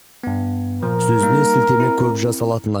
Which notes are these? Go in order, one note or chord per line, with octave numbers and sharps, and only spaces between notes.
G2 B3
A#2 F3 A#4
G3 A#3 D#4
C4 E4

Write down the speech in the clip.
Сөзіне сілтеме көп жасалатын